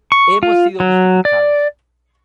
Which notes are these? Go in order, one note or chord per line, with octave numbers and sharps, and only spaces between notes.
C#6
F4
F#3
D5